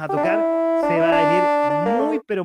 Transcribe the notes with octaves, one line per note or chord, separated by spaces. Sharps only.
G4
D4
E4
D4
E4
D4
D4
A#3
A3